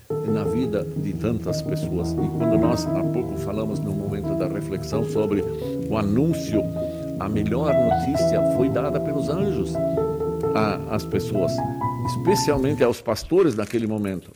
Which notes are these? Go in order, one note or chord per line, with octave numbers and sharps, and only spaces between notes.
D#3 A4
D#3 A4
E2 A4
E2 G#4
D#3
D#3
E2
E2
D#3 D#5
D#3
E2
E2
D#3 F#4
D#3
E4
E2
D#4
E2
D#3 E4
D#3
D#2
D#2
D#3
D#3
D#2
D#2
D#3 E4
D#3
D#2
D#2
D#3 G#4
D#3
A4
D#2
A4
D#2
C#3 B4
E2
E2
E3
C#3 D#5
E2
D#5
E2
D#5
E3
C#3
E2
E2
E3
C#3 E5
E2
F#5
E2
E3 E5
C#3 E5
D#2
D#2
E3
C#3
D#2
D#2
E3
C#3 E5
D#2 A4
D#2
A4
E3
C#3 A4
D#2
D#2
E3
B2 A4
B2
E5
C#2
G#5
C#2
B2 B5
B2
B5
C#2
A5
C#2
B2
B2